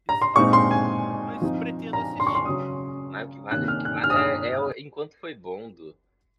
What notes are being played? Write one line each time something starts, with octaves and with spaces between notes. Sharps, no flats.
A#5
C6
A#2 G#3 C4 D#4 C#6
C6
G#5
F3 C4 D#4
A#5
C6
C#6
C6
C#3 F#3 C#4 D#6
C3 D#3 A#3 C#4 F#6
F6
F#6
F6
D#6
F6